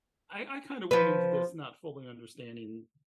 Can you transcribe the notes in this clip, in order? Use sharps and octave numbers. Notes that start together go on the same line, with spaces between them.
F3 B4